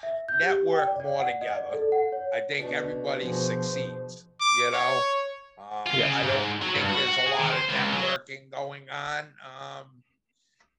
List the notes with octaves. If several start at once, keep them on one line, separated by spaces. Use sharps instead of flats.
E5
G6
G4
G5
D5
D5
F#5
D#5
D5
A4
F#5
C#5
B2 A3 D4
B2 F3 F#4 G#4 C5
D6
C#5
F4
C#3
G#2
F#3
G2
F#4
F#4
G#4
D#3
C5
C#2
F#3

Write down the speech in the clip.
network more together, I think everybody succeeds. You know, um, yes. I don't think there's a lot of networking going on, um,